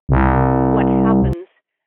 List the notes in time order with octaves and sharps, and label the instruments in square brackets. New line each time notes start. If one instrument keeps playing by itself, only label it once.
[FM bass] C2